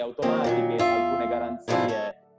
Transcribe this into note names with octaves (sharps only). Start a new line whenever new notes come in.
F3 A#3 C4 C#4 G4 D#5
A#2 D#3 F#3
E2 F4 E5
G#2 B2 E3 F3 G3 E4
A4 C#5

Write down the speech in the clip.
automatiche, alcune garanzie